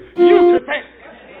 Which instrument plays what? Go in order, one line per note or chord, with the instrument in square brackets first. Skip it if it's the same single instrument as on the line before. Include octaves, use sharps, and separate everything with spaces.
[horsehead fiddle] F4